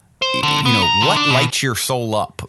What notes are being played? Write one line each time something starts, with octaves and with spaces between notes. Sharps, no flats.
C5
D3
B3
A#5
D3
D4
B2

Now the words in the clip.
you know, what lights your soul up.